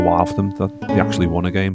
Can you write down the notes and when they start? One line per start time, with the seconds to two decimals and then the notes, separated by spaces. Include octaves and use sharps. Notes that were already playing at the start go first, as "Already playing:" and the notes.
Already playing: D4
0.82 B3
0.89 A2 G#3 C#4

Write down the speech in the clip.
while for them that they actually won a game.